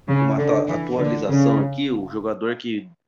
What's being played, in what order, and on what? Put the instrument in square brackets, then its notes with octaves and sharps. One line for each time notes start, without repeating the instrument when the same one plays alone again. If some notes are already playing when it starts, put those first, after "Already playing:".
[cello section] C#3
D3
E3
D3
C#3